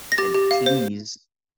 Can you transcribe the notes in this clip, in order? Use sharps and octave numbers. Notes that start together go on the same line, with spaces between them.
A#6
G4 A6
G4
F5
C5